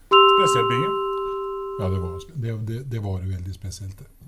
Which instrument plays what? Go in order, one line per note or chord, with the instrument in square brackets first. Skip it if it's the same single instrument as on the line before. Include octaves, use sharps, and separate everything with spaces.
[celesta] G4 C6 E6 F7